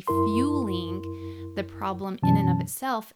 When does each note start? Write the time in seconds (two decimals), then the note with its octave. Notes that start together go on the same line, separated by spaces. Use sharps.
0.07 F#2 E4 A#4 C6
2.22 F#2 B2 E3 F#3 C#4 A5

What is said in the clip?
fueling the problem in and of itself.